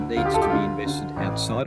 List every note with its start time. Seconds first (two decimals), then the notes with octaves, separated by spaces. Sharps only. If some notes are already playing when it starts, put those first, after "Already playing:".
Already playing: D2 D3
0.16 D2 D3 F4
0.25 G4
0.34 F4 A4
0.42 G4
0.50 D2 D3 F4
0.84 D2 D3
1.16 A1 A2